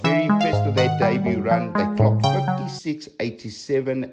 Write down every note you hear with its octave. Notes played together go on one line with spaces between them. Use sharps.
E3 E5
G#3
F5
G#2
D#3 F#5
G3
F#2
F3
G#3
A2
C#3 G5
F#3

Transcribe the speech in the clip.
very impressed with that debut run. They clocked 56.87,